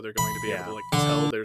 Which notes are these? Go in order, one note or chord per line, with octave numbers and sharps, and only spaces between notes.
B5
D3